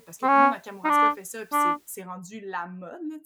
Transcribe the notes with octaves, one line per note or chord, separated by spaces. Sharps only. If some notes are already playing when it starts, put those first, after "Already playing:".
C4
C#4
D#4
D4
D4